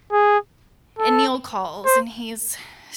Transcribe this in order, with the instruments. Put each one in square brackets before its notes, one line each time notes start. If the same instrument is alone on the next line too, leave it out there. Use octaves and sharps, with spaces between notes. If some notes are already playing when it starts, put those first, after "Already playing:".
[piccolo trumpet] G#4
A4
C5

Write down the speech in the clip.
And Neil calls and he's,